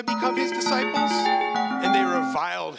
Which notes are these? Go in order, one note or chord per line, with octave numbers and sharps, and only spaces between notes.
A3 A#5
F4
F4
F4
A3 A5
G#4
A3 G#5
F4
G#5
G#4 G5
G#4
A3 F#5
C4
C4 G5
C4
C4